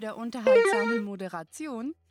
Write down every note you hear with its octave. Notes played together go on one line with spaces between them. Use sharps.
C5
A#4
G4
A#4